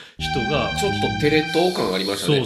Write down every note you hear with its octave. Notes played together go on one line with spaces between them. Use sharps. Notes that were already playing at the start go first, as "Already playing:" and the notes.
D#2 G5
G#3
D#2 G5
D#2
G#2
A#1
E3 G5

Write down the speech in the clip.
人が、ちょっとテレ東感ありましたね。